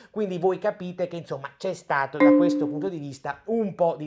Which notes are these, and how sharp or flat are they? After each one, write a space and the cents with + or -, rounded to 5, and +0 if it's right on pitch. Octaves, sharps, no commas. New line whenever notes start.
D4 +0 C5 +0